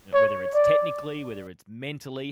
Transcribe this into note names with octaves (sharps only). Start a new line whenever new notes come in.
C#5
D5